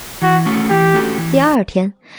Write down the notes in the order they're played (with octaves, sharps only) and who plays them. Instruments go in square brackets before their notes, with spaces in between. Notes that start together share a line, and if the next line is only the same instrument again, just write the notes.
[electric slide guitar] E3 [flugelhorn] F#4
[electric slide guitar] A3 C#4 F#4 A4
[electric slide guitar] E3 [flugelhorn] G4
[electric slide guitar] A3 C#4 F#4 A4
E3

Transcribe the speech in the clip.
第二天，